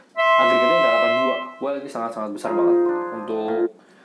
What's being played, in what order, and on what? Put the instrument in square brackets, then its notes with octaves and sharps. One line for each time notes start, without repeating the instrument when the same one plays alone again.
[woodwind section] E5 C6
[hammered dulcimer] F3 D#4 G#4
D4 C6
A#2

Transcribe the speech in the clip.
agregatnya ada 8-2. Well ini sangat-sangat besar banget untuk